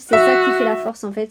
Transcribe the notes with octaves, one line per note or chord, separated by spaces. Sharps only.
F#4 E5